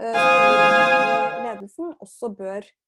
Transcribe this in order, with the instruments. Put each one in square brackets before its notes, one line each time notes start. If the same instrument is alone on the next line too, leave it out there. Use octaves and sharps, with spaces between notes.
[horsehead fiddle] C5 G#5 [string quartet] F5 D#6